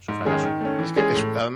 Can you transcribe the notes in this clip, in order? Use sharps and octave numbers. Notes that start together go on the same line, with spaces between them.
G#2
D#3 G#3 C#4 G#4
D#3
A3 C#4
E3
G#3 C#4 G#4
A2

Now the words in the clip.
Su fracaso. Es que es,